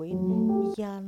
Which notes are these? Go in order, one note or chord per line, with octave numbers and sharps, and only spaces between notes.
F#3
A3
G4